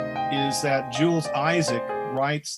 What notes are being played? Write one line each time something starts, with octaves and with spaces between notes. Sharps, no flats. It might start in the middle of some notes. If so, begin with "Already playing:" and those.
Already playing: D2 C3 D#3 C5 D#5
G5
G#5
G5
D#5
D5
D5
C5
G#4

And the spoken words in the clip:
is that Jules Isaac writes